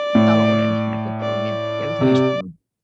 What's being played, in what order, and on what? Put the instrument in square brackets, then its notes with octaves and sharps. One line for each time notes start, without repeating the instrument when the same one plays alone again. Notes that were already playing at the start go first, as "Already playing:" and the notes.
Already playing: [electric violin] D5
[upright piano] A2
[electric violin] D5
[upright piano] C3